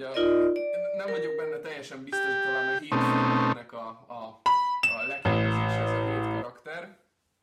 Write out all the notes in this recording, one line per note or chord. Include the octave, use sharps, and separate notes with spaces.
D#4 F4 A#4 D5 D#5
D5
A#4
G4
B2 A3 C4 C#4 D#4
B5
E7
A1